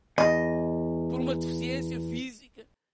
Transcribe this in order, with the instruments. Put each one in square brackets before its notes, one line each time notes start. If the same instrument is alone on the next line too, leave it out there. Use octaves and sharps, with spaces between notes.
[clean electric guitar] E2 [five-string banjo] D#5